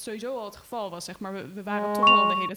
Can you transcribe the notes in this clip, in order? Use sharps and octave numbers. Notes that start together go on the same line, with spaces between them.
G#3
C#6 F7